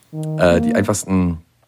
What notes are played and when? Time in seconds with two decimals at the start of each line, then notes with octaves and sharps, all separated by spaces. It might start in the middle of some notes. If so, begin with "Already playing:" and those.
0.13 D#3
0.50 A#3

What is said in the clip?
äh, die einfachsten